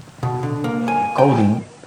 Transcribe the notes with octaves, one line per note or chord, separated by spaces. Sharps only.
B2
D3
A#3
G#5
G5